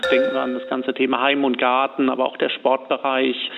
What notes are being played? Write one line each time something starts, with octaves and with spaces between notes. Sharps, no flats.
C5 F6